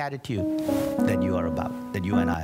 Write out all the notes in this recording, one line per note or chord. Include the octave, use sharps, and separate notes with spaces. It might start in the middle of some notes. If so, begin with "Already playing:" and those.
D#4
C#4
B3
B3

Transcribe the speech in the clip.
attitude that you are about, that you and I